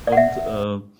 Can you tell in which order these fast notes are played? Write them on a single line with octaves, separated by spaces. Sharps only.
D5 F#5 E5